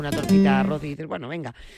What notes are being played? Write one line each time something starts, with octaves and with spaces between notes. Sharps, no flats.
E4
G#4
F4
G3